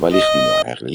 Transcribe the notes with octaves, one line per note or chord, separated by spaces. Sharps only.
D#5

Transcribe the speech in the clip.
Waar ligt die nou eigenlijk?